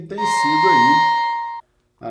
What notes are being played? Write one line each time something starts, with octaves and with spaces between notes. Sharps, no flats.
A#5 C6